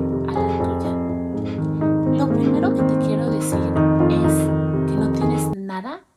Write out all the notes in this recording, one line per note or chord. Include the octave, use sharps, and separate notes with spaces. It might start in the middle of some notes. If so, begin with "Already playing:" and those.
Already playing: F2 C3 D#3 A#4
C3
F2 G#4
F2
F2
F2
G#2
D#3
G#2 D#4
D#3 C4
G#2 A#3
C4
D#3
C4
D#3 C4
D#3
D#3
F2
D#3 D#4
F2 F4
D#3 D#4
D#3
C3
F2
D#3 G#4